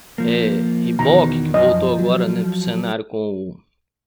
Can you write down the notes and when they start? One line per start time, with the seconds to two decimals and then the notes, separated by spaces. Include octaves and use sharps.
0.18 F3 A#3
0.99 E2 B2 D#3 E3 A#5
1.54 F1 F#2 F3 D#5
1.99 F#3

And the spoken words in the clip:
é, Reebok, que voltou agora né, pro cenário com o,